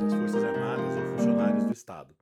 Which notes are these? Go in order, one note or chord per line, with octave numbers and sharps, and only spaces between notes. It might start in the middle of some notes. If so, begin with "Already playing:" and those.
Already playing: G#3 D#4 A#4
F3
C4 G4 A#4
C3
F3 C4
F2
D3 G3 A#3
G#2